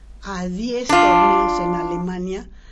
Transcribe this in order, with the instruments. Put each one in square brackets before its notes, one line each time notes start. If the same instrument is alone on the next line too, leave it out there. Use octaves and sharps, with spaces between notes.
[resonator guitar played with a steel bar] D4 F4